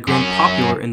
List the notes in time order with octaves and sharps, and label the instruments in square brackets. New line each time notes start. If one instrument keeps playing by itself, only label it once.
[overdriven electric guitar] F#2 C#4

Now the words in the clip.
grown popular in